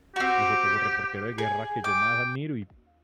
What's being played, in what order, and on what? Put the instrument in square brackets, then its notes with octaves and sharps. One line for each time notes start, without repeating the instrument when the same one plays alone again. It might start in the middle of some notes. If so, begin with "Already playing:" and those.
[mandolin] C4 F#4 [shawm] G4
[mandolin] G#4
[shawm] G5 [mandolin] D6